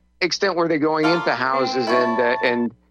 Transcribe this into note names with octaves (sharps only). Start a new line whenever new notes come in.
A#3 F4 A4
C4
E4 C#5 A5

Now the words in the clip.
extent were they going into houses and uh, and